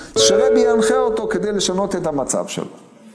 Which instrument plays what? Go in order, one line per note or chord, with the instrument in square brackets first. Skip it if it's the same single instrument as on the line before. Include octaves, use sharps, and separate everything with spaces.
[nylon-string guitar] A4 C#5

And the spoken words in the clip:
שרבי ינחה אותו כדי לשנות את המצב שלו.